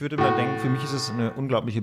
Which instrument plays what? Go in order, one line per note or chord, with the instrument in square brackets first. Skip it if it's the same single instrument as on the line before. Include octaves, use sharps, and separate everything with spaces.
[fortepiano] A2 F#4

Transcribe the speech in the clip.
würde mal denken, für mich ist es eine unglaubliche